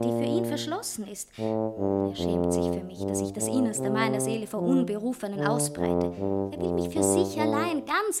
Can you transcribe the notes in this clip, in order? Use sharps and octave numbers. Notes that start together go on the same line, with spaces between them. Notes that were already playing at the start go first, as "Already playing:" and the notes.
Already playing: A#2
A2
G2
F2
G2
A2
C3
F3
D3
F2
G2
F2
G2
A2